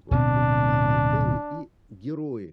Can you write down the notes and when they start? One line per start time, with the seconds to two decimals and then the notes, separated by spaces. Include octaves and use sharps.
0.11 D1 B2 C4 D4